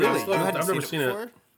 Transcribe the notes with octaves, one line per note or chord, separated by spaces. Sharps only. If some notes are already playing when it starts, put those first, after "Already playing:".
C#4 D#4 F4 C#5
G#3 G4 A#4 E5